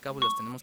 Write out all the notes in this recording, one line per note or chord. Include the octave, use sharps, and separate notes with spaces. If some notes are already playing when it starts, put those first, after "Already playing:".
C#6